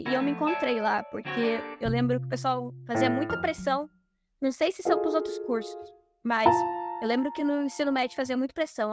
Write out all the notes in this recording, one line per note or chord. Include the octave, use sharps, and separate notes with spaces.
D2 D3 C#4 E4 A#4 F#5
F3 A3 B3
C#5 D5 E5 A5
D3 F#3 C4 F#4 G4 C#5
A#3 D4 G4 A4 D5
C3 F4
A2
F2 F6
F#3
F4 F#4 G#4 A4 D#5 F5
F4 A5 A#5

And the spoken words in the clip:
E eu me encontrei lá, porque eu lembro que o pessoal fazia muita pressão. Não sei se são para os outros cursos, mas eu lembro que no ensino médio fazia muita pressão.